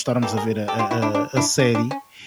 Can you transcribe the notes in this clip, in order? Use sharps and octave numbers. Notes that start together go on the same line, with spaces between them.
E3 G3 A#3 G4 A4
G#4 A#4
G4 A4
F4 G4
E4 F#4
D4 E4
D4
D4 E4
D4
D4
C#4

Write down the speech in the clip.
estarmos a ver a, a, a série